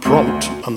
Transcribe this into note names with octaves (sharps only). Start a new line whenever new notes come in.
D2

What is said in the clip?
prompt. And